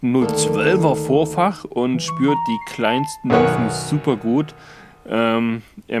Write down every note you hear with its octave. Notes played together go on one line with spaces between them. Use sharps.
D2 D#3 A#3 D#4 A4
E3
C#6
A#5
C7
A5
B1 F#2 D#3 B4 C#5 F#5